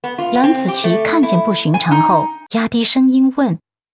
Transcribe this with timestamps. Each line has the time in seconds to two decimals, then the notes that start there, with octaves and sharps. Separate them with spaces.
0.04 B3
0.18 F4
0.44 C4
0.68 G4
0.84 A3
1.23 E4
1.74 G#5
1.91 D#4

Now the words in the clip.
蓝子琪看见不寻常后，压低声音问